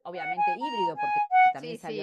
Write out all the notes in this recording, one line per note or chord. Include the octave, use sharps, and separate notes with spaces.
F#5
G#5
A#5
G#5
F#5